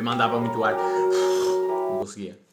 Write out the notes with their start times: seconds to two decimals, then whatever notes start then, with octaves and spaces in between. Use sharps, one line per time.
0.10 G4
0.21 F#3 A#4
0.32 B4
0.42 A#4 C#5
0.48 F#3
0.60 A#4 C#5
0.71 C#4 G4
0.78 F#4 A#4
0.96 F#3 F#4 A#4
1.21 C#4
1.45 F#3
1.63 A#4
1.68 E4 G4 B4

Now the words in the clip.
mandava muito ar. Não conseguia.